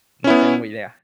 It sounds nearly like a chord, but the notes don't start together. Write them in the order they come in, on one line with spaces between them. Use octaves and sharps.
C#4 E4 B3